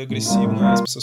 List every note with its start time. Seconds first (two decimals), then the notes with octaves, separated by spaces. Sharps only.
0.10 A2
0.26 G3 A#3 F4
0.44 A2
0.59 G3 A#3 F4